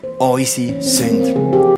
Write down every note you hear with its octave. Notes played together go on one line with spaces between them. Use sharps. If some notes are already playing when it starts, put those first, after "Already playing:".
E3 A#3 C5
E3 A#3 C#4
C4
A#3
C4
C#3 F3 G#3 G#4
G4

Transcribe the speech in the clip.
unsere Sünde.